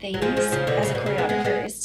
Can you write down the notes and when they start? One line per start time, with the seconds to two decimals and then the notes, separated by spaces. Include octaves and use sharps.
0.14 F#3
0.22 F3 G#3
0.37 F3 G#3
0.52 C#3 F3
0.67 B2 D3
0.83 C#3
0.95 B2
1.06 C#3
1.18 G#3 B3
1.29 G#3 B3
1.45 G#3 B3